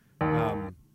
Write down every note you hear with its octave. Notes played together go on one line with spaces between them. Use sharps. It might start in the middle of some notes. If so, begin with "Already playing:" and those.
D#2